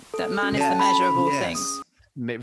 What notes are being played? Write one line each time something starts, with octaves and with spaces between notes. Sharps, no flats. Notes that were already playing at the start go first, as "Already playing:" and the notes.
A4
C#4 F#4 A4
A5
B5
C#4 G#4 D#6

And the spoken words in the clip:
That man yes. is the measure of all yes. things.